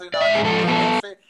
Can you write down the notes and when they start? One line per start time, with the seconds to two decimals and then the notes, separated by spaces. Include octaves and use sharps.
0.14 D5
0.21 G#2 E5
0.35 G#4
0.44 F3 A4
0.68 B3 A4